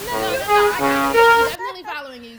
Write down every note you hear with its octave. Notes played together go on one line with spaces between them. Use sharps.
A2
G#4
C#3
A#4